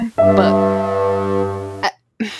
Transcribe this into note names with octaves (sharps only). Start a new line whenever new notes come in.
G2 E5